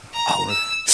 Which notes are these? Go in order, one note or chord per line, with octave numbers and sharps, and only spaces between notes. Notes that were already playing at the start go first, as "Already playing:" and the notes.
A#5
E6